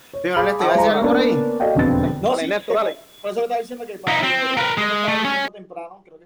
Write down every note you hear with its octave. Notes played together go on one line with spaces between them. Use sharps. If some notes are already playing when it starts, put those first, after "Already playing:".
C#5
G#4 F5 B5 D6
G#3 A#5
A#3 B3 C#4 D4
F#4 A4 D5 D#5 F5 G5
E1 F2 D3 B3 C4 A6
D#4 E4
C4
A#4 B4
G#3
A3
C#4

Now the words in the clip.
Tío, Ernesto, ¿iba a decir algo por ahí? Dale, No, dale, sí, Neto, eh, dale. Por eso le estaba diciendo que eh, el artículo que estaba leyendo temprano, creo que